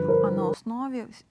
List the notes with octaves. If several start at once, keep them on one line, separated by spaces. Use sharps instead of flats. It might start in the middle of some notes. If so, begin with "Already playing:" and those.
Already playing: G2 D3 F3 B4
A#4 C5